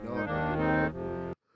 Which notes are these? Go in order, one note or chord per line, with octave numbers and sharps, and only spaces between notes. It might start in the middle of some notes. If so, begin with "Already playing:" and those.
Already playing: G#2
D#4
D#2 D#3 A#3 D4
C4 D#4
F2 C3 F3